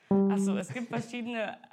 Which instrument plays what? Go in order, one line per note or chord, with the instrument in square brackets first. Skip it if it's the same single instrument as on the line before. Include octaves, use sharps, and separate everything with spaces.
[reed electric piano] G3